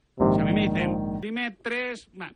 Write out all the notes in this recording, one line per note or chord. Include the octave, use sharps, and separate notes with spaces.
A#1 G#2 C3 D#3
F3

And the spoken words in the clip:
Si a mí me dicen, dime tres,